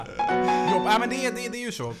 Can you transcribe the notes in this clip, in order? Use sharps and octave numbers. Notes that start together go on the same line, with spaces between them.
G#5
F#3 B3 F#4 F#5
G#5
A5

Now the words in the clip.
Eh, Jobb. Ja, men det, det, det är ju så.